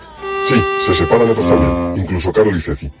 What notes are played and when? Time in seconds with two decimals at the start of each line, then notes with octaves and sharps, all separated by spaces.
0.22 G4
1.40 F2